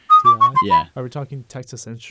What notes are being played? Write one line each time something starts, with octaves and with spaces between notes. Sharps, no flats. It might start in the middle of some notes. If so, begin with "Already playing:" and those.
D#6
D6
C#6
C6
B5